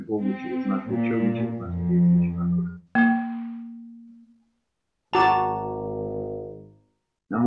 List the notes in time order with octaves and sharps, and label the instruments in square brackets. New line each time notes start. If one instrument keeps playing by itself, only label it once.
[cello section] C4
A#2
F2
[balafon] A#3
[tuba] G#1 [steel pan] F#4 A5 [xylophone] A#5 D6 A6